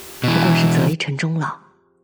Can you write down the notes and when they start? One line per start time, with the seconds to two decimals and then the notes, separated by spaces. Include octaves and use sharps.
0.24 B2 E3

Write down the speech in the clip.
不过是择一城终老，